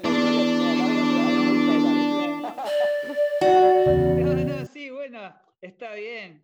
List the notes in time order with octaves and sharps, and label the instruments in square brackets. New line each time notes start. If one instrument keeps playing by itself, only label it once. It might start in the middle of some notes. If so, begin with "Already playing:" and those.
[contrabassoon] E2 [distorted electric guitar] D4 D5
[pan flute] D5
[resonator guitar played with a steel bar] F#4
[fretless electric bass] E2 C#3